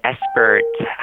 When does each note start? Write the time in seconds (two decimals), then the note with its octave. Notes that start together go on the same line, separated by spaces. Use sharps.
0.22 G5
0.38 A#4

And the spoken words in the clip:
SBIRT